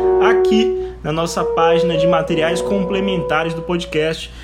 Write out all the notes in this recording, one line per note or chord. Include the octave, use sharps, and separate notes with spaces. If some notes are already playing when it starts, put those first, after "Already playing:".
Already playing: A#2 A#3 F#4
A#4
B4
C#5
B2 F#3 A#3 B4
C#5